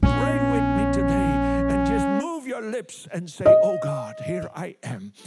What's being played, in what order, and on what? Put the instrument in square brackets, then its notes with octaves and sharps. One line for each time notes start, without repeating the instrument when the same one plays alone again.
[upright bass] A#1 B3 [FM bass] C#4
[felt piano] D#5